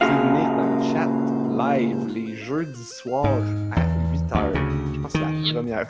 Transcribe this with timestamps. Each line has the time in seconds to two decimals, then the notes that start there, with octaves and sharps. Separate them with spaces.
0.01 A#2 C#3 F#4 G#4 F5
3.24 G#2
3.76 E2
4.35 D2
4.54 D2 C#3
5.15 D#3